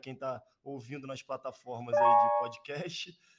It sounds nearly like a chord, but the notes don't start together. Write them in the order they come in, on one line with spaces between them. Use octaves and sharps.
D5 G#5 A#5 C#6